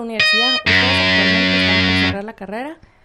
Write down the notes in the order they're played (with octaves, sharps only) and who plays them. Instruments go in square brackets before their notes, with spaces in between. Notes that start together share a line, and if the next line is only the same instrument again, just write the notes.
[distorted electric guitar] D#5
F#2